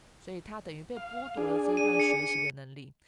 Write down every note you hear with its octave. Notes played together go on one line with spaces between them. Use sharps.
F5
D4 G#4
D#7
C#7